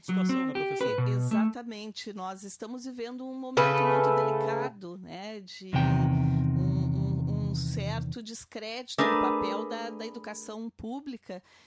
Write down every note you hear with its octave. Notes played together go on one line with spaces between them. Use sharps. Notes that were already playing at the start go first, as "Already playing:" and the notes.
F#3
C4
G4
B4
B2
A3
C#3 A3 A4 B4
E2 C3 D#3 G5
A3 D4 G#4 A#4 B4